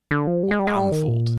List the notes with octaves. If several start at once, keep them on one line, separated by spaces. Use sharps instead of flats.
D3
F3
G3
G#3
G3
G#3
G3
D#3
A#2